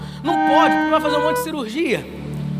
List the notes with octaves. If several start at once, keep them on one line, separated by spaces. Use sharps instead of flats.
D#4 G5
B4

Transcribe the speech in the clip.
Não pode, porque vai fazer um monte de cirurgia.